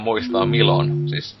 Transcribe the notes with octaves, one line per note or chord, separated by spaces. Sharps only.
B3
F4
D3
F4